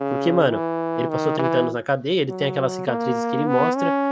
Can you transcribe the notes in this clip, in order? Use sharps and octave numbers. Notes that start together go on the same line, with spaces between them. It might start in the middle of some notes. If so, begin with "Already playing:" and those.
Already playing: C#3
E3
D#3
E3
F#3
A#3
B3
C#4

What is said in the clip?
Porque, mano, ele passou 30 anos na cadeia, ele tem aquelas cicatrizes que ele mostra.